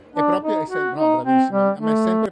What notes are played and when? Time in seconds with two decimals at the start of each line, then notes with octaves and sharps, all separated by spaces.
0.16 D4
0.43 D#4
0.70 F#4
0.97 D#4
1.24 C4
1.50 G3
1.78 A3